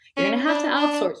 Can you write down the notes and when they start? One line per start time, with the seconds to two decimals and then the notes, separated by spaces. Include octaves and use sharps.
0.17 C#4
0.48 D4
0.77 D4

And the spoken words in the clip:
You're going to have to outsource.